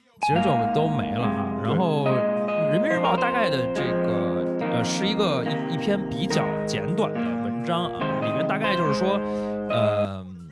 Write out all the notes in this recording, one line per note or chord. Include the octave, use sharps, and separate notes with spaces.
G#5
G#2 D#3 A#3 F5
C3 G#3
A#2 G#3 D#5
D#5
F2 F3 C5
A#4
C5
F2 F3 G#3
F2 D#3 A#3
C3 D#3 A#3
G#2 D#3 G#3 A#4
A#2 A#3
C3 D#3 G#3 C5
D#5
C5
G#2 G#3
G#2 G#3 D#5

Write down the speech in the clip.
其实就都没了啊。然后，嗯人民日报》大概的这个呃是一个一一篇比较简短的文章啊，里面大概就是说，呃，